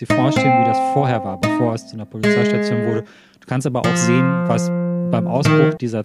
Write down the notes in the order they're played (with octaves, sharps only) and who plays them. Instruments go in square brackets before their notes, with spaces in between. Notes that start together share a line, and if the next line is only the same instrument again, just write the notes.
[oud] D#4
C4
D#4
G#3
F3
D#3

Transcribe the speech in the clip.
dir vorstellen, wie das vorher war, bevor es zu einer Polizeistation wurde. Du kannst aber auch sehen, was beim Ausbruch dieser